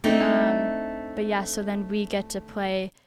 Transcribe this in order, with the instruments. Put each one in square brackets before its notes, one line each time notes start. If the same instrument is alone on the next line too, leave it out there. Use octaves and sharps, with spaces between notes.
[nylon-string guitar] A3 C4 D4 D#4